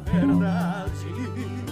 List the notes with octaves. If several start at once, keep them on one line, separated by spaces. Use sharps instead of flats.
F3
C#4
F3